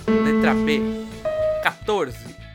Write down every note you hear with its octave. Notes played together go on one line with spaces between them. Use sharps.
A3
D#5